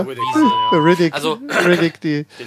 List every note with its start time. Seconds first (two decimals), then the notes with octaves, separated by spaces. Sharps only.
0.18 C6
0.25 A5
0.33 D#6
0.40 B5